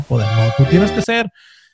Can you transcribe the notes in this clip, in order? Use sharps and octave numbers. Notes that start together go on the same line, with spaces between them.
C#5 F5 G5 D6
D#2 G4 E5 A6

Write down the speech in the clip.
a poder. No, tú tienes que ser,